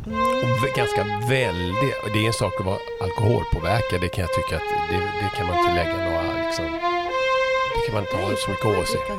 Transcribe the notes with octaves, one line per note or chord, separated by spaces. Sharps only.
C5
G#4
A#4
C5
C5
A#4
A#4
C5
C5
G#4
F4
E4
F4
C5
A#4
C5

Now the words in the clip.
Mm. Och ganska väldigt, det är en sak att vara alkoholpåverkad, det kan jag tycka att det, det kan man inte lägga några liksom det kan man inte Nej, ha så mycket åsikt.